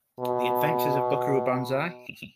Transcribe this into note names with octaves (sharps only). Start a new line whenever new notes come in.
B2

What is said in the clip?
The Adventures of Buckaroo Banzai